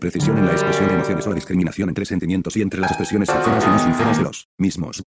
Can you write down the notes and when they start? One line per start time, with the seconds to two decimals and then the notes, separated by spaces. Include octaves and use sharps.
0.20 F#2 D3 F#3 G3
2.83 G5 G#5
3.28 F4 F#4 A4 C5 D5
3.44 E2 G2 C#4 F#4 C#6 D#6
3.61 E2 B2 D#3 G#3 A3 D#4
3.99 D#2 A#3 G5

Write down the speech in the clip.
precisión en la expresión de emociones o la discriminación entre sentimientos y entre las expresiones sinceras y no sinceras de los mismos.